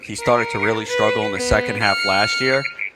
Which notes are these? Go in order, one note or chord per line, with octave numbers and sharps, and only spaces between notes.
A#4
B4
B3
F6 C#7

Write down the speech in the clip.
He started to really struggle in the second half last year.